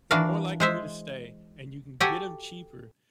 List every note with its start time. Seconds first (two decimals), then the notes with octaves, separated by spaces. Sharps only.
0.11 E3 D4 F#4 A#4 F5
0.60 G#3 C5 E5
2.00 F#4 G4 A4 F#5 G#5